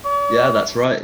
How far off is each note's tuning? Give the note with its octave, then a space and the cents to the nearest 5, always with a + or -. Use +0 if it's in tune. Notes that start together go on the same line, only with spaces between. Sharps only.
C#5 +45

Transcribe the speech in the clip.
Yeah, that's right.